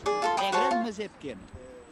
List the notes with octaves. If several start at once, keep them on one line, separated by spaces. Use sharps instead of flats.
G#4 D5
F4 A4 C6
G5 B5 D#6
F#4 C5 C#5 A5
F4